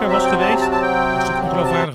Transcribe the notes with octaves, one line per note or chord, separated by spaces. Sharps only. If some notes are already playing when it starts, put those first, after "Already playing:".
Already playing: C3 F#3 C4
E5
G5
A5
A5
A5
G5
A5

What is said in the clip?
er was geweest, Dat is natuurlijk ongeloofwaardig,